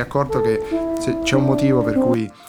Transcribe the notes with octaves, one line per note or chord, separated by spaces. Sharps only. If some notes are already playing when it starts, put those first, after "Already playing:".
A4
E4
D4
C4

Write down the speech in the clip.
è accorto che c'è un motivo per cui